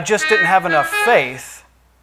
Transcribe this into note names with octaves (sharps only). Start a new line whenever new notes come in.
D#4
E4
G#4